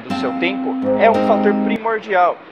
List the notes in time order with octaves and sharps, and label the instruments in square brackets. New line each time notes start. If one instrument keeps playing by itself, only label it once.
[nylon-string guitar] C4 F5 A5
[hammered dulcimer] G#2 G4
[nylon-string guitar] C4 D#4 A#4